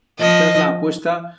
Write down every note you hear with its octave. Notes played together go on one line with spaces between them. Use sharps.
F3 D#5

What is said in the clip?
Esta es la